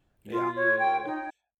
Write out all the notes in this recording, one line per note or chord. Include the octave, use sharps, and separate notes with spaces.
F4
C#5
G5
D#4